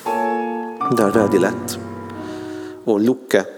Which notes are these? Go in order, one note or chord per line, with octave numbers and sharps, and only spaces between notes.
A#3 F4 A4 C#5 G#5 A5
C#3 F#5 D6
B1 G2 A#2 E3
D#4 F#4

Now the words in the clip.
Det er veldig lett å lukke